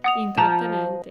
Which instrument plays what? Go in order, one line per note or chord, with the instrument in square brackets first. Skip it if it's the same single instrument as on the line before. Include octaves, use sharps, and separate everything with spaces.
[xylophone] F#5 D#6 F7
[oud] F3 [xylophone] A5 A#5